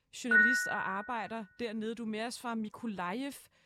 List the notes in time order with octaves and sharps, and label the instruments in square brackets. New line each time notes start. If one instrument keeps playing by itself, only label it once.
[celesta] F#6 A#6